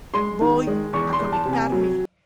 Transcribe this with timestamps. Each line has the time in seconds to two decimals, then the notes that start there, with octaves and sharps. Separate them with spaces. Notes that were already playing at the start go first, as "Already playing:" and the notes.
0.14 G#3 C6
0.41 D#3
0.67 G#3
0.93 E2 C#6
1.13 C6
1.19 E2
1.33 A5
1.45 C3
1.53 G#5
1.72 F#3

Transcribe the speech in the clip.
voy a conectarme